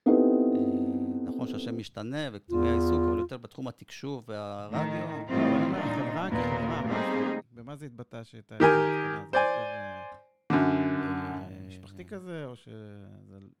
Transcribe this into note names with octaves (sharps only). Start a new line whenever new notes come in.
B3 C4 D#4 E4 G4 A4
E2 F4
A2 D#3
A2 D#3 E3 G3 C4 F4
A#2 D4 D#4
D#2 A#2 B3 A#4
G3 A3 A#3 C4 D#4 G#4
D#3 G4 A#4 G#5
C5 D5 G#5
F#2 D3